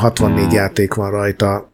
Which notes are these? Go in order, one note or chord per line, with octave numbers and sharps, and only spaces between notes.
E2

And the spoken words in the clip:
64 játék van rajta.